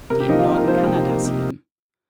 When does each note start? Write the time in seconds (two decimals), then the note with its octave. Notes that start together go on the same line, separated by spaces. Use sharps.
0.10 C3 A#4
0.20 G4
0.29 F3 A#3 D#4
0.39 F4
0.48 C3 G4
0.57 A#4
0.68 F3 A#3 C5
0.77 F5
0.86 C3 G5
1.05 F3 A#3
1.25 C3